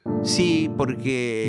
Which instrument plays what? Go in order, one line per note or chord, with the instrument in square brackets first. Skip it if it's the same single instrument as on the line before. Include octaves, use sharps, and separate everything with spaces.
[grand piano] G2 D3 A3 [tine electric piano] A#2